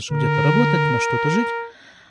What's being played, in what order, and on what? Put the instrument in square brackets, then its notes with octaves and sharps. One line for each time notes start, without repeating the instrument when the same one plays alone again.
[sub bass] D3 [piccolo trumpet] A#4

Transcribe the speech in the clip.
же где-то работать, на что-то жить.